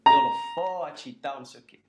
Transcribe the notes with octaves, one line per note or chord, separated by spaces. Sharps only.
A#5